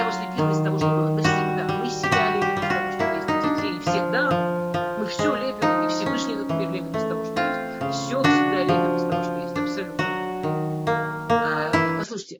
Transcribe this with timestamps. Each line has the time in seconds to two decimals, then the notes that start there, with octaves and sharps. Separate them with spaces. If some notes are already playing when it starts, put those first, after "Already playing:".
Already playing: F#3 F4
0.38 D#3
0.81 D#3
1.24 G3 F#4
1.69 G3
2.03 G4
2.11 G3 F#4
2.42 G4
2.57 G3
2.62 F4
2.70 F#4
2.99 A#3 E4
3.28 D#4
3.44 D4
3.58 D4
3.87 F3
4.31 F3
4.74 F3
5.19 G#3
5.62 F3 D#4
6.06 C#4
6.49 E3
6.94 A3
7.36 C4 F4
7.81 C#3
8.24 D4 F#4
8.68 F3
9.12 F3
9.56 D4
9.99 F#3 F#4
10.43 D#3
10.87 A#3
11.30 A#3
11.73 E3 E4